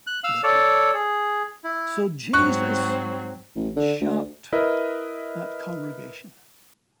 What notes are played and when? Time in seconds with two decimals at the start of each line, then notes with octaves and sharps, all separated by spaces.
0.07 F#6
0.24 F5 E6 F6
0.43 A4 C#5 D5
0.94 G#4
1.64 E4
2.33 G#2 F#3 C4 C#6 F#6
3.55 A1
3.76 D3
4.01 D2
4.53 E4 A#4 B4 D#5 E5